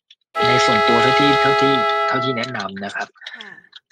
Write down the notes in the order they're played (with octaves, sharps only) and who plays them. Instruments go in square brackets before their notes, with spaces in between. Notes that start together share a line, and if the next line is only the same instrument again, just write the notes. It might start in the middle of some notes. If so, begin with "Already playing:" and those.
[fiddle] G#4 [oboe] E5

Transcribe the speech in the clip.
ในส่วนตัวเท่าที่เท่าที่เท่าที่แนะนำนะครับค่ะ